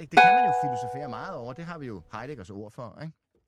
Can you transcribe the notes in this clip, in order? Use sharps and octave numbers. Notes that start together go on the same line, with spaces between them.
B4 F#5 G#5